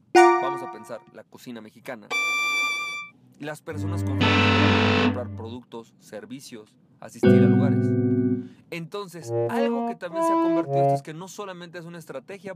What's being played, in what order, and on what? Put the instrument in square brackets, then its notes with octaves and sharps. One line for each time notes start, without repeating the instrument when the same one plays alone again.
[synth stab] F4 F#5 A#5 D6
[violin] D6
[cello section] G2 G#3 D4
[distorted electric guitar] B3 A4
[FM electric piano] A2 C3 G3 B3 C4 F#4
[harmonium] A#2
A#3
E4
C#3